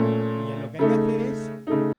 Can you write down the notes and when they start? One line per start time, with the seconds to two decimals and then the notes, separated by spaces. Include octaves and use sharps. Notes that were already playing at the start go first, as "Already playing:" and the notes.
Already playing: A#2 A3 C#4
0.79 C#3 A3 D#4
1.67 C#3 A3 D#4